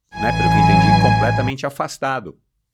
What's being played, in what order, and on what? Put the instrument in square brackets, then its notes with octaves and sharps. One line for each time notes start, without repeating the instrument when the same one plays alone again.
[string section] A1 E3 F#3 G#5